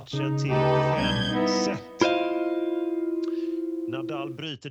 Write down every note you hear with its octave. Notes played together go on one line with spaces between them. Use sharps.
C#3 D#4
D2 D#4 G4 A4 B4
B1 G3 B3 C#4 D4 G6 G#6
A#3 B3 D#4 E4
E4 F4 C5 D#5 F5